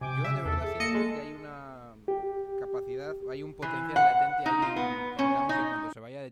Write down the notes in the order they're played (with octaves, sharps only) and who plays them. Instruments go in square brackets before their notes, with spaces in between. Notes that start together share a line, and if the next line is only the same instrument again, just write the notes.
[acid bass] C3 [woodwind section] G5 G#5 D6
[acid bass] C#3 [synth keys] E5
[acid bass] E2 [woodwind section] A4
[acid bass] G#4
[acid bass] A#3 [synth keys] D#5 C#7
[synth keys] G#3
[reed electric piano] G4
[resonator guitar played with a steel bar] E3
F#5
D#4
F4
B3
C#4
D#4